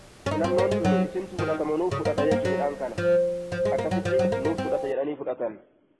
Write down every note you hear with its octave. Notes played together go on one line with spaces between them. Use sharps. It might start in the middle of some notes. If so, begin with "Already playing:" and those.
C#4
D#4
C4
A#3
G#3
F#3
D#3
C#3
A#3
C4
A#3
F#3
F3
F3
G#3
A#3
F#3
F3
F#3
A#3
A#3
C4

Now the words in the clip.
filannoon tuni isintu fudhatama nuuf fudhata jechuun midhaan kana akkasitti nuuf fudhata jedhanii fudhatan